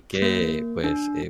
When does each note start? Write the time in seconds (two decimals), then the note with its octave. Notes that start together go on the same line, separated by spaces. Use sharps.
0.22 A#3
0.84 D4